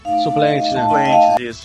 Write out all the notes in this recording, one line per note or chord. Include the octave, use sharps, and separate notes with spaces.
A3 D#4 F5
D#5
A3 D#4 A5
G5
D#5
F5